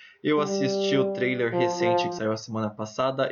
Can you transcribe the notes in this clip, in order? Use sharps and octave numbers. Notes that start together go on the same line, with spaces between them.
G3
F3
F3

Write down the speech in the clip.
Eu assisti o trailer recente que saiu a semana passada.